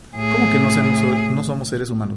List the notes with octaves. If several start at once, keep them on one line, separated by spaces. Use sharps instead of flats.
A2 G#4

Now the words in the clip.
¿Cómo que no somos, no somos seres humanos?